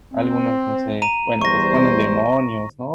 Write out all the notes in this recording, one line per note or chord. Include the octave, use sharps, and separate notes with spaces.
C4
A#5 D#7
E2 G3 C5 C#6 A#6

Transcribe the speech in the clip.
Algunos, no sé, bueno, les ponen demonios, ¿no?